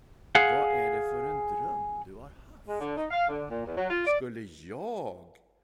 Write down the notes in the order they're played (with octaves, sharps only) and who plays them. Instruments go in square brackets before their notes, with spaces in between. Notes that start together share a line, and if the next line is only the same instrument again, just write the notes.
[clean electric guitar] G#4 F5 F#5
[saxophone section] G#3
D3
D#4
F5
D3
A#2
E2
F#3
F4
D5